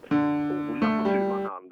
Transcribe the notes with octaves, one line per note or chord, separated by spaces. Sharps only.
D3
A3
G3